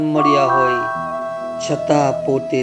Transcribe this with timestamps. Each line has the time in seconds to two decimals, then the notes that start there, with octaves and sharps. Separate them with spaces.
0.15 F4 F5 F#5 C#6 D6
0.47 G5 B5 C#6 E6 G6
1.77 D#5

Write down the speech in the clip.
મળ્યા હોય? છતાં પોતે